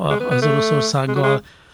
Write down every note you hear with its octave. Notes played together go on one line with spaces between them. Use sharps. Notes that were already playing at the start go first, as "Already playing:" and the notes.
G#3
B3
B3
A3
G#3
F#3
G#3